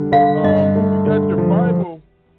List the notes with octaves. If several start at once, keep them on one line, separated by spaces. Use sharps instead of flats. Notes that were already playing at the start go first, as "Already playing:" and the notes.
Already playing: D3 G3 D4
D3 F5
G2 D#5
A3
D3
F3